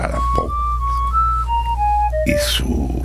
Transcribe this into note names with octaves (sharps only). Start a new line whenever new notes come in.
C#6
D6
C#6
E6
A#5
G#5
D#5
D5